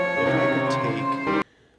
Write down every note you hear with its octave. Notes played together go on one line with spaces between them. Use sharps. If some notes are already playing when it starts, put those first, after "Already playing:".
Already playing: F3 C#5
C#3
C3 D#3
C#3 C5
D#3 G3